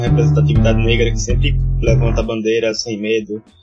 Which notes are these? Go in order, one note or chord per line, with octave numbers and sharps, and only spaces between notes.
D#2 D3
D#1 A2
F1
F1 C3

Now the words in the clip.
representatividade negra que sempre levanta a bandeira sem medo